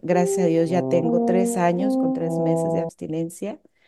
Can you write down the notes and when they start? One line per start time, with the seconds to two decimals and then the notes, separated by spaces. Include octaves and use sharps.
0.12 G4
0.68 C3
1.03 A#3
1.78 C4
2.24 E3